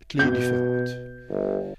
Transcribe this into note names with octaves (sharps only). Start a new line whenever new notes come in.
B2 G6
G1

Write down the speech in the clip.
clés différentes.